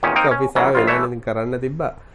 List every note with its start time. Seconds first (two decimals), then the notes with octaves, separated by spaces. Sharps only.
0.03 E2 A#2 D#3 C#4
0.16 A#3 C4 D#4 A#4 G5
0.31 C#4
0.55 F#2 C#3 E3 F#3
0.75 A#1 C#3 F4
0.87 E3 A3 C#5 E5